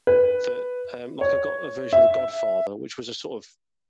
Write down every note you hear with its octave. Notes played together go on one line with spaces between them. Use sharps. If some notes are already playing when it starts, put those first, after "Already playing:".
B4
C#5
E5